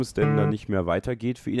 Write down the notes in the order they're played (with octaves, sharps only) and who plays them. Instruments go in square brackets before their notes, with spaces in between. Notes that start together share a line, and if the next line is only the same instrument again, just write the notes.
[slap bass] D3